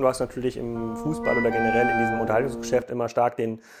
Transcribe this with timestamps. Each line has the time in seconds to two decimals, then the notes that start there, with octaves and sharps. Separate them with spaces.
0.75 A#3
1.24 B4
1.51 D5 F#5 G5
1.81 A#2